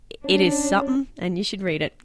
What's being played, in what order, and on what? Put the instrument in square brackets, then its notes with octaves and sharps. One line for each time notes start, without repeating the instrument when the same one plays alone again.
[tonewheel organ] C#4 C#5 [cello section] D4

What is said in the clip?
it is something, and you should read it.